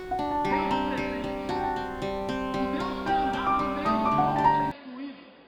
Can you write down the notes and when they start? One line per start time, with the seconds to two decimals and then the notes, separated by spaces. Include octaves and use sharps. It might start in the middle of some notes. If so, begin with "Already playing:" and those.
Already playing: F#4
0.11 F#5
0.19 D4
0.31 A5
0.45 G3
0.51 A#5
0.70 C4 A#5
0.97 G3
1.24 G3
1.49 F#4 A5
1.56 G5
1.64 A5
1.76 C4
2.02 G3
2.29 C4
2.54 G3
2.80 A#4
3.06 G4 G5
3.33 C4
3.47 D6
3.59 G3
3.85 A3 D#6
4.06 D6
4.11 D3
4.18 F#5
4.27 G5
4.36 G4 A5
4.44 A#5